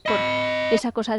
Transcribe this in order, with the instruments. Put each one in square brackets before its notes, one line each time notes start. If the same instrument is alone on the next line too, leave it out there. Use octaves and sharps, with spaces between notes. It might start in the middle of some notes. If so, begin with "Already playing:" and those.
[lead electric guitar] D#5 B5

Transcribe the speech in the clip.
por esa cosa